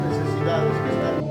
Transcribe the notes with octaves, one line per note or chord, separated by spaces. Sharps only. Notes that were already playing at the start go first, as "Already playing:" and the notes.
Already playing: G2
A2 A4
G4
A2
A4
A2 G4
F3 F4
C4
F3
D4